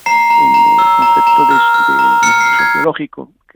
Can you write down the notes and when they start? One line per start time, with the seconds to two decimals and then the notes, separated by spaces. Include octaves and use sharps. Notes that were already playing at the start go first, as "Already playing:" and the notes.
0.06 A#5 C7
0.30 A#5
0.54 A#5
0.78 E6
1.02 A#5
1.27 A#5
1.51 F6
1.74 F6
1.99 A#5
2.23 F6 C#7
2.41 C7
2.46 F6
2.59 G#6